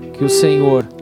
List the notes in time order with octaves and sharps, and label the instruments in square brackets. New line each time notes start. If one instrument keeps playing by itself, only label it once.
[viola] G4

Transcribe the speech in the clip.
Que o Senhor